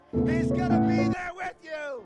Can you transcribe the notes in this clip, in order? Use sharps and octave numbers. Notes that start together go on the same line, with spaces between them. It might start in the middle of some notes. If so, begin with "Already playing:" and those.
E1 E2 C#3 A3 A4
C#5
A1 A2 E3 F#5
C#5